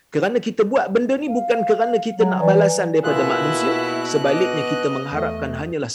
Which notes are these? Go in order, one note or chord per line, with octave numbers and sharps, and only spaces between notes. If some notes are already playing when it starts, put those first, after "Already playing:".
F5
F#3
E3 D5
B2 A#3 E4 F4 G#4 F#6
D#5 D6
E2 A3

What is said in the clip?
Kerana kita buat benda ni bukan kerana kita nak balasan daripada manusia. Sebaliknya kita mengharapkan hanyalah